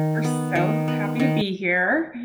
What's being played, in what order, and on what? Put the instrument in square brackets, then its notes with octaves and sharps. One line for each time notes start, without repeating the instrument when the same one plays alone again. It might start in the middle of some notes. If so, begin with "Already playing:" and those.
Already playing: [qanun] D#3
B3
D#3
B3
D#3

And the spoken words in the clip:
We're so happy to be here.